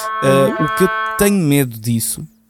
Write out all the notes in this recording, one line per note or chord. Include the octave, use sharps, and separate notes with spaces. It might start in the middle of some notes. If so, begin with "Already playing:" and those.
Already playing: A3
A3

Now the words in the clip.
Uh, o que eu tenho medo disso